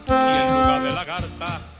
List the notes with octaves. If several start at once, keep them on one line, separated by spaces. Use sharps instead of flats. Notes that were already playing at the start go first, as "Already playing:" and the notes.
C4